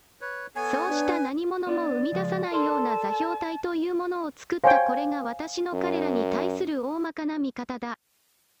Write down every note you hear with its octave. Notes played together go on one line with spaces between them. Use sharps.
B4 C#5
B3 A4 C#5 G#5
D4 B4
B3 D4 D5
C#3 F3 G#3
A4 A#4 D5 A5 C6
C5 C#5 F5 G5 G#5
F#2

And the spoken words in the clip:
そうした何者も生み出さないような座標体というものを作ったこれが私の彼らに対する大まかな見方だ。